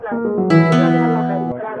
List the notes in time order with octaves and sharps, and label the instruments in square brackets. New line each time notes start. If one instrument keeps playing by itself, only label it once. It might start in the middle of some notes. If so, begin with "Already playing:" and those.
[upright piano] A#3
G#3
F#3
[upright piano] E3 [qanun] E4
[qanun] B3